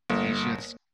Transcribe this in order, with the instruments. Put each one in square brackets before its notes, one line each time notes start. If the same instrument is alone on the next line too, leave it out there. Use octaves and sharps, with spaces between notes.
[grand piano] G1 [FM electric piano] A#3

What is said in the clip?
And he's just,